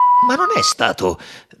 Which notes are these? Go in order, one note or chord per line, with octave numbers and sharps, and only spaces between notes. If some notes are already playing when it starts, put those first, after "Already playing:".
Already playing: B5
D#6